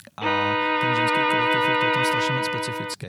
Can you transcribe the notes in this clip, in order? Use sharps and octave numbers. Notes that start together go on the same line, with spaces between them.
D#4 B4